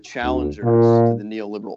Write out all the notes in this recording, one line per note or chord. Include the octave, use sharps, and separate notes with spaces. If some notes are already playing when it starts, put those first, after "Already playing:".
D2
A#2